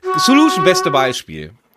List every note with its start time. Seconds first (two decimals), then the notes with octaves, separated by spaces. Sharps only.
0.04 F#4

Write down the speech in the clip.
Solution beste Beispiel,